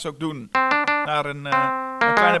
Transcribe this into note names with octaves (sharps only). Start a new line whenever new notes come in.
C4
D4
D4
C4
A#3
G#3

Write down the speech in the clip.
ze ook doen. Naar een, een kleine